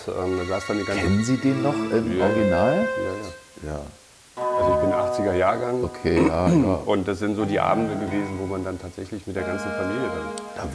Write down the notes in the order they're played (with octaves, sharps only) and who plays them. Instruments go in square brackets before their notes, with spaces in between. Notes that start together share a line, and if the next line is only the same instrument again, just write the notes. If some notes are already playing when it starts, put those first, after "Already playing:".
[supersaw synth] C#6 F6 A#6 B6 C#7
A2 E4 D6 E7
[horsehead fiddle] C5
[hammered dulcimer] B2 B3
[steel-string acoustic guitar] D#3 [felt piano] G5
[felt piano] C#2 D#4
E4
[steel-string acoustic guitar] D3 [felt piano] B5 C#7
[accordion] G#3 [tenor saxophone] A#3